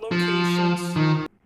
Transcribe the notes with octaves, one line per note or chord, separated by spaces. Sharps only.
F3
D#3